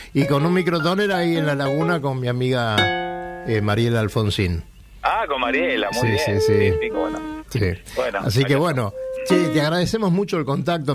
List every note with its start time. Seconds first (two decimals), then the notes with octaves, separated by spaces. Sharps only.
0.21 C#5
0.40 G#4
0.80 F6
1.14 F#5
1.35 C#4
1.66 C#5
1.81 G#4
2.78 F3 F#5 G#6
5.43 C4
5.85 A5
6.33 A4
6.91 D#4
8.91 C5
9.30 D#4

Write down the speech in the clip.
Y con un microtoner ahí en la laguna con mi amiga eh, Mariela Alfonsín. Ah, con Mariela, muy Sí, bien. sí, sí. bueno. Sí. Bueno, Así que bueno, che, te agradecemos mucho el contacto.